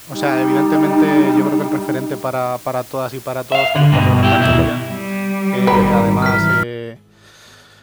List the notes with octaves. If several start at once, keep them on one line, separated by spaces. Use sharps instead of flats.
G3 D#4
E5 F5
D3
G2 B2
E4 G4
B2 E4
G3
G#1 D#3 B4 A#5
E3 F6 B6